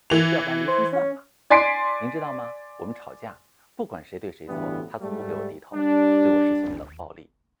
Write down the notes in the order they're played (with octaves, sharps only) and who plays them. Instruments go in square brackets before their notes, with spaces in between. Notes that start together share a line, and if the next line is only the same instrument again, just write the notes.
[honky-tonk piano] E3 F7
[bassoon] C5
C#4
[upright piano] D5 G#5 C6 B6 C7 D7
[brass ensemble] A1 D2 G2 E3 B3
G#2 G3 A3
G3 D4